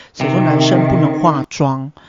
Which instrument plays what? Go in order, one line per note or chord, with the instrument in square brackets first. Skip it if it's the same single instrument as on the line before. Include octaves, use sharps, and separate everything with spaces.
[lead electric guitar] C3 [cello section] D#3